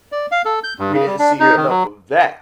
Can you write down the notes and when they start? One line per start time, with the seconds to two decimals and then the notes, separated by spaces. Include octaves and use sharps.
0.12 D5
0.32 F5
0.45 A4
0.64 G6
0.79 G2
0.94 C#3
1.07 G3
1.19 D4
1.40 D#4
1.56 D#3
1.69 F#3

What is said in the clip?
We didn't see Yeah. enough of that.